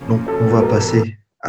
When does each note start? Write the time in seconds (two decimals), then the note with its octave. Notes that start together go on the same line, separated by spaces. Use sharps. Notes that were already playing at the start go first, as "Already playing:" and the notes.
Already playing: C#3 F3 A#3 C#4
0.28 A4
0.44 E3 G3 B3
0.57 A4
0.62 A#4
0.80 A4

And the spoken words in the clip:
Donc on va passer